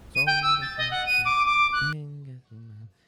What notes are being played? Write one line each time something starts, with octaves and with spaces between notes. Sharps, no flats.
D#7
G5
E6
A6
D#5
F#5
D#7
D6
D6
F#6